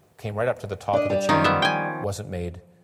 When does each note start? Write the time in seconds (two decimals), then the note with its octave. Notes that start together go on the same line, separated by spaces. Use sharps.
0.93 D4 D5 D#5
1.10 G3 G4
1.29 D#3 F3 C#4 D#4
1.44 B3 E5
1.62 G5 G#5